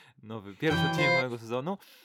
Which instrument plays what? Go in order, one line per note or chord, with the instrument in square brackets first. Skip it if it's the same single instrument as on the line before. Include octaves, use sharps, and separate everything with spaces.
[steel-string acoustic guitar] D#3 E3 F#3 [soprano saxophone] G5
[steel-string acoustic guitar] F4 B4 [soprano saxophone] C5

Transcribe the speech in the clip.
nowy, pierwszy odcinek nowego sezonu.